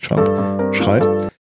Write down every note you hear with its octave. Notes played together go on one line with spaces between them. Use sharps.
G2 A4
G2
C4 A#4
F3
G2 A4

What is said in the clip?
Trump schreit.